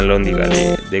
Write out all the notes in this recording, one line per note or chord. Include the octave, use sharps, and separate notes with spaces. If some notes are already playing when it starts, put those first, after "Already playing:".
F3